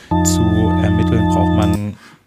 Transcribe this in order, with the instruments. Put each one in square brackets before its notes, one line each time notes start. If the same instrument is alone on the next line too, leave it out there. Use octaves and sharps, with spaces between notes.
[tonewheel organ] F2 F3 D#4 A5